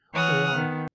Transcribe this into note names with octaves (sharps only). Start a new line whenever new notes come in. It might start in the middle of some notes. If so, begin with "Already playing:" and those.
E3 C#5 F#5 D#6 F6
D#3 B3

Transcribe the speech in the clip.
or